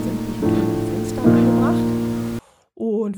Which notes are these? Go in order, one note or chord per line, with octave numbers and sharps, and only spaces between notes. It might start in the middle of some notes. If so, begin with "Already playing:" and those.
Already playing: A#2 A3 D#4
A2 F3 A3 D4
A#2 F3 A#3 D#4